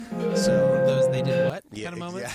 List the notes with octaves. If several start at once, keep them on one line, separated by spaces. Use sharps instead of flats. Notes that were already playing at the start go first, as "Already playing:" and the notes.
Already playing: A#3
F3 G#3
A#4
E3 G3 C5
C#3 F3
C#3
A#2
C3
C3 E3
C#3 F3
C#3 F3 C5